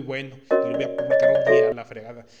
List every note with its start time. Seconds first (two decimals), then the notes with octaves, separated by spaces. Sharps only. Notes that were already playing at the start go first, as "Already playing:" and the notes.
0.51 C#4 F#4 A#4 C#5 D#5
0.74 D5
0.98 D5
1.10 C#5 D#5
1.23 C#5 D#5
1.35 D5
1.47 F#4 A4 C#5 D5 E5